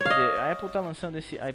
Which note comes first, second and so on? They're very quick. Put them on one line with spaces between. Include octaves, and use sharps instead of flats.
C#5 F5 D#5